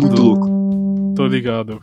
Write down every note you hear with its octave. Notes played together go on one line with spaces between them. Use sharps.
G3